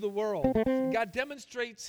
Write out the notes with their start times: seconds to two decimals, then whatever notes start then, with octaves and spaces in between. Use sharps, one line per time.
0.44 C4
0.55 A3
0.66 C4